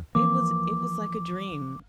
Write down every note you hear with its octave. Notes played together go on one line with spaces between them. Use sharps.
E3 F3 A#3 D6